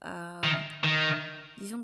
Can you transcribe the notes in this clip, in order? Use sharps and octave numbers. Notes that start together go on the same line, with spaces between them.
D#3
D#3